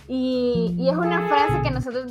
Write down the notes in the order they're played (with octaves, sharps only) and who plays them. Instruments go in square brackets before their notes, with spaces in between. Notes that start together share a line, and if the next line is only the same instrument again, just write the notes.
[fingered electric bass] F3
[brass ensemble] G#4 A4
[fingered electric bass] A#1 B2 D3